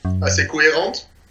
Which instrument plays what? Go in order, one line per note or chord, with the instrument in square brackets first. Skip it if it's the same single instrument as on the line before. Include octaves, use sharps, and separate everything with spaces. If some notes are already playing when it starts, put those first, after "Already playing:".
[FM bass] F#2